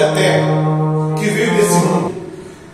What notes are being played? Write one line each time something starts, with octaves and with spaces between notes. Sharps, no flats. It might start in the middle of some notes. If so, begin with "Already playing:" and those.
Already playing: D#3
F3
F3
D#3
F3